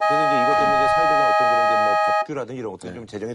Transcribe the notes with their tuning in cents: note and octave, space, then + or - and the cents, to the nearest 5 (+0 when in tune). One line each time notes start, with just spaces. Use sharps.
D#5 +20 G#5 -5